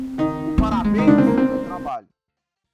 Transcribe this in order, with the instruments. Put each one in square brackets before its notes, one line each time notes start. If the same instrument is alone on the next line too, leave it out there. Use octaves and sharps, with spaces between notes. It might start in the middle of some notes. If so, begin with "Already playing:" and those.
Already playing: [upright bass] C4
[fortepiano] D#3 D#4
[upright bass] C4
A#3
G#3
[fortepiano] D#3 D#4
D3 D4
C4
A#3
C4